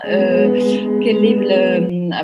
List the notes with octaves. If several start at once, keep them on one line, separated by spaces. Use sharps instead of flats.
G#3
B3
G#3
B3
G#3
B3
G#3
B3
G#3
B3
G#3
B3
G#3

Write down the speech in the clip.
Euh, quelle est, à,